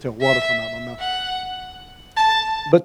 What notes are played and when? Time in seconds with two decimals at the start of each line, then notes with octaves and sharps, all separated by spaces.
0.21 E5
0.99 F#5
2.17 A5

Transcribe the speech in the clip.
tell water come out my mouth. But